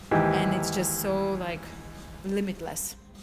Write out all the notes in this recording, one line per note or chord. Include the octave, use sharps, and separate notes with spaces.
D#2 G#2 E3 D#4 G4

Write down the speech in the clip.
and it's just so like limitless.